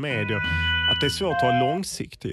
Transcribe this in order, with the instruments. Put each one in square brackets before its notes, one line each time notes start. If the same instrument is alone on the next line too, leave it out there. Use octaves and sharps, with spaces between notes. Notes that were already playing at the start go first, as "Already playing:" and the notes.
[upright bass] D#3 [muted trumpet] B4 [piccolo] D#7
[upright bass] E2 [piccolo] F#7
[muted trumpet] C5 [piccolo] F5